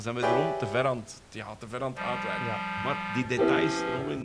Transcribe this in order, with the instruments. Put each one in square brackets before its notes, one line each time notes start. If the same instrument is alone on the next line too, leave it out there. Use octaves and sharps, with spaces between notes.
[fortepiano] E4 G4 G#4 B4 C#5 D5
[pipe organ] F3 G3
[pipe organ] F3 C#4 [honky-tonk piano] B3 E4 G4